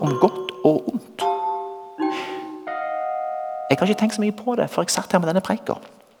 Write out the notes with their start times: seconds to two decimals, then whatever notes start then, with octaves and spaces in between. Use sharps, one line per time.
0.07 F#4 B4 C6 D6
1.21 G4 F5 A5 D#6
1.98 D4 D#4 F#4 G5
2.67 D#5 F5 F#5